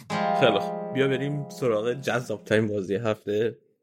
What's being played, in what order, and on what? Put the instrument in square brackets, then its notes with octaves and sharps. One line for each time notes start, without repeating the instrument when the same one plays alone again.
[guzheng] F3 G3 G#3